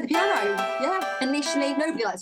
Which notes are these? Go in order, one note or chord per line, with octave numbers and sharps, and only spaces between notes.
G4 C5 E5 A5
G5
G4 E5
D5 G5
E4